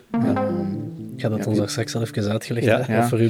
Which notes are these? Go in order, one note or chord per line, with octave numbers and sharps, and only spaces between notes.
A#3
C4
C4
F3
E3
D3
E3
A2
C3
D3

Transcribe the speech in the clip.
ja. Um, ik ga dat ja, ons daar straks al even uitgelegd, ja, wat voor u